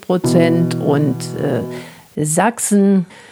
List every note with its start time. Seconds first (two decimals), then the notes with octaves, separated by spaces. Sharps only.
0.24 B2 E3